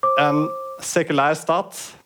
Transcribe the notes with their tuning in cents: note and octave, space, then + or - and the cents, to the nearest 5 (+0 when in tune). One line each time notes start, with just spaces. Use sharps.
C5 +30 D6 +0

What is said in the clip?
en sekulær stat